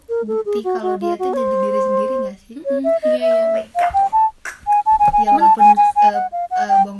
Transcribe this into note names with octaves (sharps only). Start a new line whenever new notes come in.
A#4
A4
G#4
F#4
F#4
F4
F#4
C#5
C5
C#5
E5
D#5
E5
F5
G5
A5
G#5
A5
G#5
G#5
G#5
A5
G#5
G#5
G#5
F#5
F5
F#5
G5